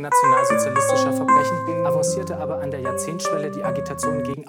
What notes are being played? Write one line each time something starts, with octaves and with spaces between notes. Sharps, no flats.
B4
C5
C#5
A2 D5
C#5
C4
A2 C5
E3
F#2
F#2
G3 C#5
G3 D5
E2 C#5
B2 C#5